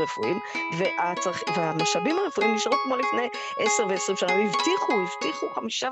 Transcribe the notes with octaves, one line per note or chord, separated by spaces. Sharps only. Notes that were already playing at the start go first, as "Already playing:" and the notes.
Already playing: B5
G#4
E4
E4
C#5
G#4
G#4
C#5
G#4
C#5 C#6
G#4
C#5
G#4
C#5
G#4
C#6
C#5 B5
G#4
C#5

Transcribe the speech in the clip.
רפואיים, והצרכ... והמשאבים הרפואיים נשארו כמו לפני עשר ועשרים שנה, והבטיחו, הבטיחו חמישה